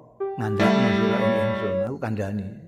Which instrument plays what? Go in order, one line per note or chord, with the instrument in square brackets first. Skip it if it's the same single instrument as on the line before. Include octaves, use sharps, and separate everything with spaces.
[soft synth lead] G4
[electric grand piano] G3 A3 E4
[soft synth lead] C#5